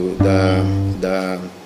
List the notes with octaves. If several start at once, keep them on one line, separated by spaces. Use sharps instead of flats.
G2 D4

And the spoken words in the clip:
da, da,